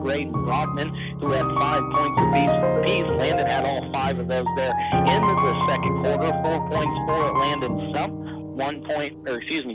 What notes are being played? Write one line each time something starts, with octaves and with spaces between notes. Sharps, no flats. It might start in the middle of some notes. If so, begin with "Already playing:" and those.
Already playing: F2 D#3
C#2 C#3 F3 C#6
C6
D#6
C2 C3 D#3 C#6
D#6
C#6
D#6
C#6
D#2 C#3 F3 A#5
F5
D#5
C5
A#4
C5
F2 C3 D#3 A#4
C5
F5
F5
G5
F2 C3 F3
A#5
G#5
F2 C#3 F3 G5
A#5
C6
C#6
C6
F2 C#3 F3 C6
D#5
F5
G5
A#5
A#5
C#2 C3 D#3 C6
A#5
G#5
C6
C#6
C6
G2 D#3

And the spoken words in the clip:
Braden Brockman, who had five points apiece. Piece. Landon had all five of those there in the second quarter. Four points for Landon Sump, one point, or excuse me,